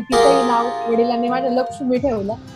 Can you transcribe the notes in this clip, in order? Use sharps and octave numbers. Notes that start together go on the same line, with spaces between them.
F4 G4 G#4 A#4 F#5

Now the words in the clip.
तिचंही नाव वडिलांनी माझ्या लक्ष्मी ठेवलं.